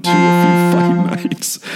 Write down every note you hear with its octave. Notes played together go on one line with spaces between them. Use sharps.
F3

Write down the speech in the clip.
to a few fight nights,